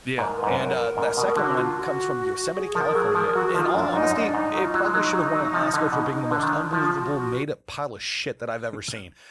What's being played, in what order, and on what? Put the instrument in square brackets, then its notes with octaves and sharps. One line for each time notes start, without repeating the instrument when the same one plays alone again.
[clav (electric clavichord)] G#2 [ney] A#4
[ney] B4
[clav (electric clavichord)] G#2
F#2
[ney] A#4
A#4
[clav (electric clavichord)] G#2
B2
[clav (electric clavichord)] D3 [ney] F#4
[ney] F4
F#4
G#4
[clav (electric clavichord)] F3 [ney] A#4
[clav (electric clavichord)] F#3 [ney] G#4
[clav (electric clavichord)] F3 [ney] A#4
[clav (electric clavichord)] F#3 [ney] F#4
[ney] F#4
[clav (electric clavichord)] F3 [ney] F4
[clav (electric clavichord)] F#2 [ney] D4
[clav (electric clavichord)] G#2 [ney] D#4
[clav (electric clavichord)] F#2
[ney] D4
[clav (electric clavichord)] G#2 [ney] D#4
[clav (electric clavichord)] F#3
[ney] F4
[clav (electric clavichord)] F#3
G#3
[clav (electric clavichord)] F#3 [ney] D#4
[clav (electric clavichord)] F#3
F#3
F3
D3
B2
[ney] D#4
[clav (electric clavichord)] D3 [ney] D4
[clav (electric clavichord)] D#3
[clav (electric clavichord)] F3 [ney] F4
[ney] F#4